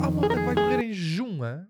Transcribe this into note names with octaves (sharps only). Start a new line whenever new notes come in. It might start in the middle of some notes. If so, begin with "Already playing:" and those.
Already playing: F2 D#3
G#4
A#4
G#4
G#4